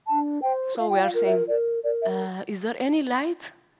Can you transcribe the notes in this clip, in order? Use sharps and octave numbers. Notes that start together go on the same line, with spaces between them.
D4 A5
C5 G5
F4 F5
G5
F5
A#4
E5
A#4 D5
A#4 D5
E5